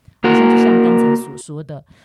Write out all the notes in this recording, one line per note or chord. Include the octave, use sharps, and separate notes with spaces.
A#3 F#4 A#4